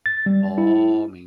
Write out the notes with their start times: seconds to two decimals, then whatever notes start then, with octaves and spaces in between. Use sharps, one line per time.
0.06 A6
0.26 G3
0.58 E4